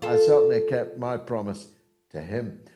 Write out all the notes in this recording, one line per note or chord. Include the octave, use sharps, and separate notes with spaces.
F4 A4